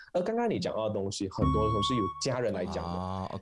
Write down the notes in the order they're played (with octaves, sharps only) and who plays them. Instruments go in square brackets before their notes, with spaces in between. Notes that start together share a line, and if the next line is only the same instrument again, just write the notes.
[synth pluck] D2 D3 C4 [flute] C#6